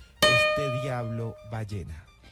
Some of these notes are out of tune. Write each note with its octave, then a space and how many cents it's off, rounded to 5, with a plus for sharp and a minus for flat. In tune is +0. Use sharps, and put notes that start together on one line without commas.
D#5 -30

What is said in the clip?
este diablo ballena.